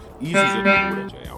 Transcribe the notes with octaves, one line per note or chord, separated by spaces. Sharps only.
G3
G3